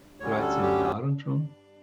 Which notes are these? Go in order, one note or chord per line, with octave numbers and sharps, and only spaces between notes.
D2 D3 G3 C#4 C#5
A4
G4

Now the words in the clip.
13 Jahren schon.